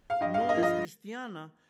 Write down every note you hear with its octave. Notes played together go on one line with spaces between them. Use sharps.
F5
G2 D#5
F5
G2
D#5
F3
D#5